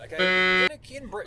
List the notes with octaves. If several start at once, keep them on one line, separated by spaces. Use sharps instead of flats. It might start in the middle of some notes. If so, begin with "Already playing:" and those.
F#3